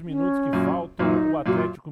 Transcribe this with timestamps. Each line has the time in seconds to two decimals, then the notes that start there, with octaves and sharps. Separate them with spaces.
0.07 C#4
0.53 F#2 A#2
0.99 F#2 A#2 D#4
1.46 F#2 A#2 F#4
1.54 F4